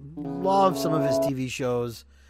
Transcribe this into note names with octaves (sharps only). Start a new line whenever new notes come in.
D3
C#3 B3
F#4 A4
A3
E4 B4